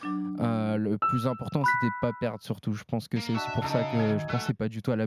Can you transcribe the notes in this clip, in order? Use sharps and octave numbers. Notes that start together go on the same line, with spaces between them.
F#3 D4 D6
E6
B5 F#6 B6
A#3
D4 F#4 E5
C#3 D#4 A4 E5
G#5
A3 E5 F#5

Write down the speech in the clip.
Euh, le plus important, c'était de pas perdre surtout. Je pense que c'est aussi pour ça que je pensais pas du tout à la